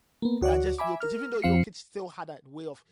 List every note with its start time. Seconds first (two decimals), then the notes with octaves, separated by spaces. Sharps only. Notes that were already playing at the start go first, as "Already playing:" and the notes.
0.22 A#3 B3
0.41 D2 F#4 C#5 D5 F#5
0.78 E5 G#5 B5 D6
1.00 A#4 F6
1.42 F2 F3 C4 F5 C7 C#7